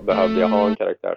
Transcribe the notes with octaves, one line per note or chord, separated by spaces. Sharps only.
A3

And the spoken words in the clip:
behövde jag ha en karaktär